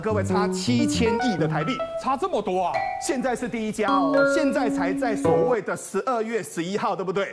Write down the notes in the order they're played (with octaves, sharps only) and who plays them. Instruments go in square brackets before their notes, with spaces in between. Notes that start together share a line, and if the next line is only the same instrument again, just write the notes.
[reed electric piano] G2
F#3
A#2
D4
F2
A#4
F#5
D#3
E6
E5
[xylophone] E5 F#5 G5
[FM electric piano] C#4 [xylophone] C#6
[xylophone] C#5 F6
[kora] E3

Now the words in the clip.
各位差七千亿的台币，差这么多啊！现在是第一家哦，现在才在所谓的十二月十一号，对不对？